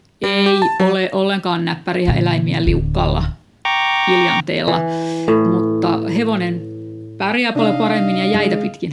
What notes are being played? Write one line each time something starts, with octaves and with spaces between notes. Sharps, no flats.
G3
G4
A5
F#3
A#2 D3
D1 D3
G5 A#5 C#6 D6
E3
A2
C3 D4 D#4 D#5 F5
G#3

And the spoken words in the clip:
ei ole ollenkaan näppäriä eläimiä liukkalla iljanteella, mutta hevonen pärjää paljon paremmin ja jäitä pitkin.